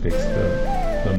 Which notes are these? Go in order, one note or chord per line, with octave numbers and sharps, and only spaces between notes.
G2 E3 A3 C5
D5
C5
G5
F#5
E5
D5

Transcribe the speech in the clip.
Text dann